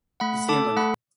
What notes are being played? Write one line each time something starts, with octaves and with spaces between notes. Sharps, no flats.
A3 F#5 B5
A4 A5 D6
A3 F#5 B5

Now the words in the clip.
diciéndole,